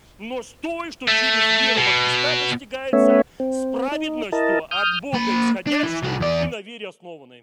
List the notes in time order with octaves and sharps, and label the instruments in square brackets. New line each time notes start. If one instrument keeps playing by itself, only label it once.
[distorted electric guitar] A3
B2
[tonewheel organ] A3 B3 C#4 C#5 E5
C4
D#4
E4 A#4 D#5 A5
D#6 F6 G6
[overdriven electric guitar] A#3 B5
D4
E3
C2 F#4
E2 D5